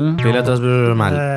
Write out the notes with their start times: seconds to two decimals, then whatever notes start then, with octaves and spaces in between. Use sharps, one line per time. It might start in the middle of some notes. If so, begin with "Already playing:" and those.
0.18 B2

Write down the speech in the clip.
Pilotos brr, mal.